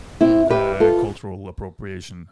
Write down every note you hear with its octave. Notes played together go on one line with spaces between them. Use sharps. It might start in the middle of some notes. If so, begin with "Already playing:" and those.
C4 E4
G4 B4
F4 A4